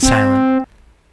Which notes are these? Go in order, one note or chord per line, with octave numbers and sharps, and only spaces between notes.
C4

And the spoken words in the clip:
silent.